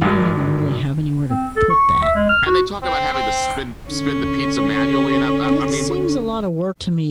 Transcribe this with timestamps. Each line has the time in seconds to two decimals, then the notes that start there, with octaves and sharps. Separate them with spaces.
0.01 G#1 G2
1.30 C4
1.56 A4
1.70 C#6
2.02 E5
2.15 G#3
2.29 F6
2.46 F#4
2.83 C4
3.13 C4
3.90 D3 C#4